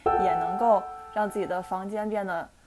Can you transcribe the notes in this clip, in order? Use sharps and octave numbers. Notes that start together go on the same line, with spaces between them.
A4 F#5 G5 E6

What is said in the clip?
也能够让自己的房间变得